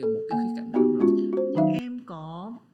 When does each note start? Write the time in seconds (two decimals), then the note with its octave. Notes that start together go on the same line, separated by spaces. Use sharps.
0.03 A4
0.31 A#3 G#5
0.74 B3 D#4 F#4 G4
1.00 G#3 C#4 F4 F#4
1.33 F#4 C5
1.55 D#3 F#3 D#4 E5 F5